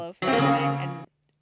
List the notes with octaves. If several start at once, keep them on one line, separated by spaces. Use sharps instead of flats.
F#3
C4
A#3
C#3